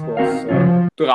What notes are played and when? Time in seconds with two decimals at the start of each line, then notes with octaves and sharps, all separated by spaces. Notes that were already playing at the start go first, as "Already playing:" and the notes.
Already playing: D#3
0.17 C4 F#4 A#4 F5
0.49 C#3 F3 F#3 C#4 F4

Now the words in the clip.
skolas. Uh, tur